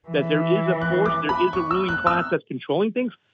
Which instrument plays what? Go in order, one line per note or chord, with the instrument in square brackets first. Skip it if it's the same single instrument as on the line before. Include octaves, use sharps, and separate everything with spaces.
[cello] E3
[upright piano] F#6
D6
B5
C#6
E6
F#6
E6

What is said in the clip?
that there is a force, there is a ruling class that's controlling things,